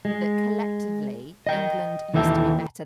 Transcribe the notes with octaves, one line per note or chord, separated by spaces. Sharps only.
G#3
D#5 G5
D#2 E3 A4 E5 G5